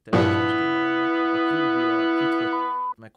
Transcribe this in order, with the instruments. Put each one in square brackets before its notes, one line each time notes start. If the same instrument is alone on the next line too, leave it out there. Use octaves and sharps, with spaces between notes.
[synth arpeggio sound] G2 A#2 F3 [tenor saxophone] B3 [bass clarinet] E4